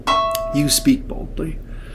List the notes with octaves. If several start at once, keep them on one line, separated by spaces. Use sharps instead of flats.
E5 C#6